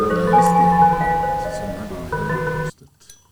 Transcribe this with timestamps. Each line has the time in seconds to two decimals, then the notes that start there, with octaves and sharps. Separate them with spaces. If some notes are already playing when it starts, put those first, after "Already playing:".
Already playing: A4
0.10 F3 C5
0.27 E3
0.33 G#5
0.38 F3
0.44 E3
0.55 G#5
0.61 F3
0.72 E3
0.78 D#3 G#5
0.93 E3
1.01 F5
1.23 C5
1.45 D#5
1.68 D#5
1.90 F#4
2.12 D#3 B4
2.30 E3
2.35 F#4
2.47 D#3